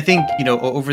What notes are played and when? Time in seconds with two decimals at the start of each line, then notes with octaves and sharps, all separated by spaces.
0.09 F5
0.17 G5
0.29 F5